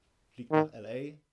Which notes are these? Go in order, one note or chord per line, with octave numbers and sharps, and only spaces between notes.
D#3